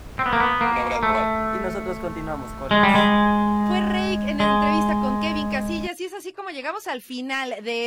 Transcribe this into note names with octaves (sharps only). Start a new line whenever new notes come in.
C4
B3
A#3
B3
A#3
A3
G#3
G3
G#3
G#3